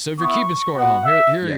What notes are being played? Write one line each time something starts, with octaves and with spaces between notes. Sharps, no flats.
B3 E4 C#6
B3 F#4 F#5
E5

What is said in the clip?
So if you're keeping score at home, here here are your Yes.